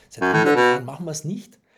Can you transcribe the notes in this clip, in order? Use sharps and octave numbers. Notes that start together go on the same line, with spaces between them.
F#2
A2
D3
B2